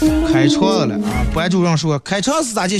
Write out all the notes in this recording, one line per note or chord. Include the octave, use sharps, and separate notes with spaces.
D#4
E4
D4
A3
G#3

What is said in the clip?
开窗了啊！班主任说开窗是咋就？